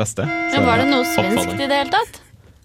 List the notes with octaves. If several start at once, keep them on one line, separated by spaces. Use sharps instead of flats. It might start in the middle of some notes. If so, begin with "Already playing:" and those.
E4 F5